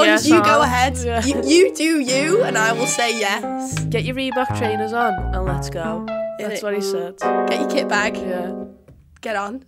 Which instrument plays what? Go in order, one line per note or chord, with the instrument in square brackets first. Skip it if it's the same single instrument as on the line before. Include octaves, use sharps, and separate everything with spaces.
[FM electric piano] G2 A#2
E2
D#4 E4 G4 G#4 A#4 C#5
[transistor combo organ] D#3 F#3 C#4 [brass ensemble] G3 C#5
[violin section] D5 G#5 D6
[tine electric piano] C4
G#1
[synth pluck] G#5
G#2
G5
F#5
A#1
C#3
A3
E5
[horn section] G3
[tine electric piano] G3 B3 F#4 G#4 C5 D#5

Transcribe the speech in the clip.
Yes, you go I'll." ahead. Yeah. You, you do you, and I will say yes. Get your Reebok trainers on and let's go. That's Innit? what he said. Get your kit bag. Yeah. Get on.